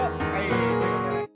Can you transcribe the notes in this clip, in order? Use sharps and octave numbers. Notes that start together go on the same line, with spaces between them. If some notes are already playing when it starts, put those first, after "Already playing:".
Already playing: E2 D#3 G#3
E2 D#3 G#3 D#4
A#2 F#3 B4
A#4
G#4
A#2 F#3 F#4
G#4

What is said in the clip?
はい、ということでね。